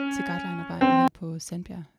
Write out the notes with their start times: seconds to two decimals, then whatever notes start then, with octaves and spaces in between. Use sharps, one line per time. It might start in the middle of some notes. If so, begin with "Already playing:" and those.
Already playing: C#4
0.81 C4